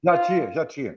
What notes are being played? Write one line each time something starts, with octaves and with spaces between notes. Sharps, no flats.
F4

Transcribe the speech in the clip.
já tinha, já tinha.